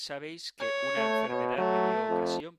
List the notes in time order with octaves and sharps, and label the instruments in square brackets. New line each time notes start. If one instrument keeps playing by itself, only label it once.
[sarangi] C#5
[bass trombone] A3
B2
[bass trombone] F#3 [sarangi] A3
[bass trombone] F2